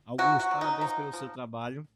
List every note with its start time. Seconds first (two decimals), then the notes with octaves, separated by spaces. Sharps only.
0.18 F#3 F#4
0.39 F#4
0.51 F#3
0.61 D#4
0.81 F3 D#4
1.13 F3